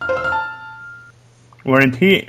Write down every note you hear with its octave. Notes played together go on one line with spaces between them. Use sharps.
F6
C5
E6
F6
A5